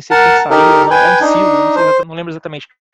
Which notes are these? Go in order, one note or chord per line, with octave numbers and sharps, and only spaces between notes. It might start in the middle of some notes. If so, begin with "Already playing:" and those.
A#4 F#5 A5
D#4 G4 A4 A#4
B4 G5 G#5
D4 D#4
C5